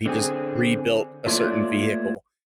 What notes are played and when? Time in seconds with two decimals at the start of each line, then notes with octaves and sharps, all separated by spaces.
0.06 D3 C4 G#4
1.26 A3 A#3 F4 B4 C#5 D5